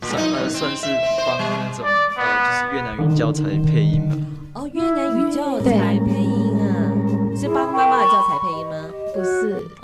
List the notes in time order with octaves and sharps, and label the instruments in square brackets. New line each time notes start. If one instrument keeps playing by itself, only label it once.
[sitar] A#2
D#4
G#2
C4
E5
C4
C5
G3
[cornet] D5
B3
[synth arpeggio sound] D3 D#3
[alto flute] E4
[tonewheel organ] A2 G3 G#3 C#4 A#4
[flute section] E4 G#4
A#4 G5 C#6
B5 C#6
G4 D#5
F#4 C#5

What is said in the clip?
算呃，算是帮那种呃，就是越南语教材配音吧。哦，越南语教材配音啊，是帮妈妈的教材配音吗？不是，